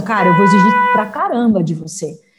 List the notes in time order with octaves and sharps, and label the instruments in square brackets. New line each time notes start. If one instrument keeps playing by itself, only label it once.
[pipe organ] B4